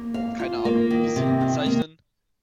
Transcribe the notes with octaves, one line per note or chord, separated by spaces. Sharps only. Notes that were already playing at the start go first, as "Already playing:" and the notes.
Already playing: A#3
F5
F4
A#3
D#3
C3
D#3
A#3